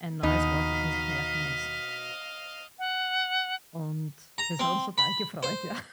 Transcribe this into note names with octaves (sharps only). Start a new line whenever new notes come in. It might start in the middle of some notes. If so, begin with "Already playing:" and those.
D#2 B2 D#4 D#5 F5 B6
F#5
A#5
C4
B5
C5